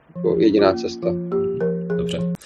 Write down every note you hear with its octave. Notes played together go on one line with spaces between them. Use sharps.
F3
C#4
F4
A#3
F3 F4
A#3 G4
F3 A#4
F3 G#4
F3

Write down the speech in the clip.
jako jediná cesta. Mhm. Dobře,